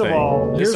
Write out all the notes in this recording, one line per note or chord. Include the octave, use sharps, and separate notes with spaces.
E1 D#2 C#3 F#3 B4 D#5
A4 C#5